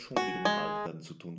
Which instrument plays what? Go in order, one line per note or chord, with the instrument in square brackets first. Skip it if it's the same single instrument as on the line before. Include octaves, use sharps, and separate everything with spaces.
[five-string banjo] F#4 [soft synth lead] G#5
[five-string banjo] G#3